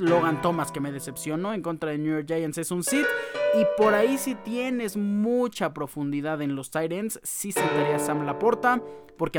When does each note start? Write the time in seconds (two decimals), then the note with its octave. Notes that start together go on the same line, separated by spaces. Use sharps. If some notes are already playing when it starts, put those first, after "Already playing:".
0.06 C#3 E3 B3 G4 B4
2.87 C#5
2.95 B4
3.03 A#4 C#5
3.34 B4 D5
3.81 F#2 C#3 G3 A#4 C#5
7.56 G2 D3 F#3 F#4 A#4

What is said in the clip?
Logan Thomas, que me decepcionó en contra de New York Giants, es un sit. Y por ahí, si tienes mucha profundidad en los Titans, sí sentaría a Sam Laporta porque